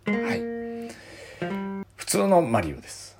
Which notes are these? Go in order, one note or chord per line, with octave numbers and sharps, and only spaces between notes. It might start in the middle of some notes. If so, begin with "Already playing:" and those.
G#3
A#3
F3
G3